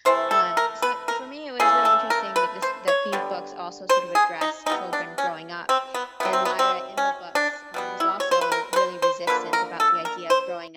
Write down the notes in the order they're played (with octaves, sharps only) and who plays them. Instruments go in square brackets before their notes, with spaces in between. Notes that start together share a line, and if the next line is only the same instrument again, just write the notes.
[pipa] C3 E3 A3 C5
A4
A#4
B4
A#4
C#3 E3 A3 G#4
A4
A#4
B4
C5
C#5
D3 G3 B3
C5
G#4
D#4
E3 D#4
G3 B3
D4
C#4
C4
B3
C3 D#3 F#3 B3
C4
B3
C4
C#4
D4
B2 G3 B3
E4
C#5
C5
B4
A#4
B4
C5
C5
D3 F3 A#3 B4
A#4
A4
A#4
C5